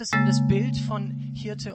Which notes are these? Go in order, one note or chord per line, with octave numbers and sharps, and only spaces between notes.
C#3 G#3 A#3 A6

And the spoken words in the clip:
es in das Bild von Hirte